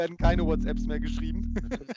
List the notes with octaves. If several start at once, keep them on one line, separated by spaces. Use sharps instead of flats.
D#1 A#3